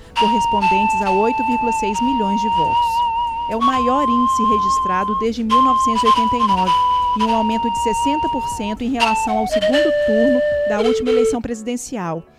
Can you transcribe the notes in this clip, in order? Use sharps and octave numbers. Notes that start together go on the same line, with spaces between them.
A#5
A5
A5
A#5
C#6
C6
C6
B5
C6
B5
C6
B5
A#5
B5
B5
A#5
A#5
A5
F#5
D#5
D#5
D5
A#4
A4
A4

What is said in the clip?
correspondentes a 8,6 milhões de votos. É o maior índice registrado desde 1989 e um aumento de 60% em relação ao segundo turno da última eleição presidencial,